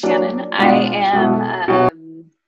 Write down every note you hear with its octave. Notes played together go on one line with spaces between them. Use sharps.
F#3 A#3 D4
B2 G#3 B3 D4 F4
B2 G#3 B3 E4 A4
B2 F#3 B3